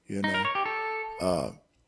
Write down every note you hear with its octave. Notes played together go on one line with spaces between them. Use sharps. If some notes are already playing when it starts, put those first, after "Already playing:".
D#4
A#4
C#5
G4
A4